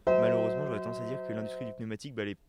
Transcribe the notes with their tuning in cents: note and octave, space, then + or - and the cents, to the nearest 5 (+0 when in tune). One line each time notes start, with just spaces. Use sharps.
F#3 +0 C5 -30 E5 -45